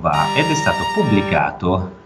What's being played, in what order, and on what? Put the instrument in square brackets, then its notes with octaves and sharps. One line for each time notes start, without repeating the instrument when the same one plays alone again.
[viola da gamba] G3 [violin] A#5
[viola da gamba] G3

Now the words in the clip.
va ed è stato pubblicato